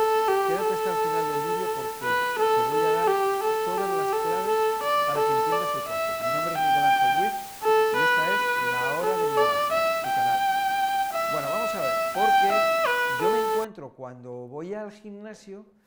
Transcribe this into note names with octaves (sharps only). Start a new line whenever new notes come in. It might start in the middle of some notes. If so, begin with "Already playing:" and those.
Already playing: A4
G4
A4
B4
A4
A4
G4
A4
G4
A4
A4
D5
A4
D5
E5
E5
G5
A4
B4
A4
D5
E5
G5
E5
E5
E5
G5
E5
B4
A4